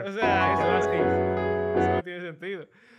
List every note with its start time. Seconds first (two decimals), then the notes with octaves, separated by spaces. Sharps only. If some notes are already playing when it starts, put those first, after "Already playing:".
0.22 F#2 F#3 B3 E4 F#5 B5
0.41 G#5 C#6
0.60 G#4 C#5
0.80 B4
0.98 F#2 F#3 B3 E4 B4
1.37 G#4
1.75 F#2 F#3 B3 E4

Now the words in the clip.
O sea, Se eso, quedó así. eso no tiene sentido.